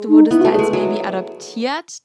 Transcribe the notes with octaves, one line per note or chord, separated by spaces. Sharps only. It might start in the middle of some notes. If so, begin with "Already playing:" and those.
Already playing: G#3
D#4
B3 E4
F#4
A3
G#4
G#3 A4
F#3